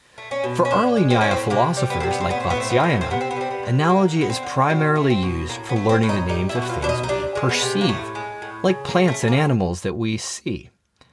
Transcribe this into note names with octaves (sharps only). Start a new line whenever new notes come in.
A3
C#4
B2
C#4
A2 D4
G#3
C4
A2 C#4
C4
C3 A#3
G3
B3
C3 C4
B3
C4
A2 B3
C4
B3
A3 C4
B3
A2 C4
B3
C4
C3 B3
C4
B3
G3 C4
B3
C3
D3 A#3
A3
B3
C4
D3
B2 C4
A3
C4
B2
A2 A#3
B3
A3
C4
A2
D#4
G3 D#4
E4
B2
F#4
F4
B2 D4
D#4
D#4
C3 D4
G#3
B3
C3
A#3
A2 A3
G#3
A2
C#3
A#3
A3
A3
C#3
A#3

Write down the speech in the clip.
For early Nyaya philosophers like Vatsyayana, analogy is primarily used for learning the names of things we perceive, like plants and animals that we see.